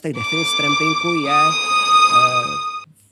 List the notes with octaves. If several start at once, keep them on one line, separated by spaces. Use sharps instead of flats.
D6
D#6